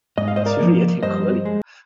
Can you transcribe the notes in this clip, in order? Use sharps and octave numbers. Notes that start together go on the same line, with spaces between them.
G#2 D#5
F5
C5 D#5
A#4 D5
F3 A#3
G2 C5 D#5
G#3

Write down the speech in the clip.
其实也挺合理的。